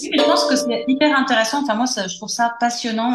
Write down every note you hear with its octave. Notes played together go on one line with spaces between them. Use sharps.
D3 A#3 D5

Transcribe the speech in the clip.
Oui, mais je pense que c'est hyper intéressant. Enfin, moi, ça, je trouve ça passionnant.